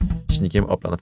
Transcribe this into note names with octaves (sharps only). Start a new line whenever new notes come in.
F3
E3
D#3
D3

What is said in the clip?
silnikiem Opla. No w